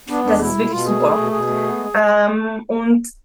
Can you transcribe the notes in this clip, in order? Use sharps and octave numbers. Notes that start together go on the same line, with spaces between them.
B3 D4
E2 D4
B2 E4
B2
B2 F4
A3 G#4
A3
B2
B2 G#4
A3
B3
G#3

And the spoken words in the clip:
das ist wirklich super. Ähm, und